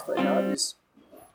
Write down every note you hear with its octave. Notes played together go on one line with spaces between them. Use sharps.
G3 C4 F4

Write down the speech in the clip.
Eu falei, nada disso.